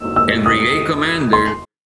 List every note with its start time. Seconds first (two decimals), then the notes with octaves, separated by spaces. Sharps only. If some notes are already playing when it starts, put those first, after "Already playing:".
Already playing: E6
0.16 E6
0.46 D#6
1.33 C6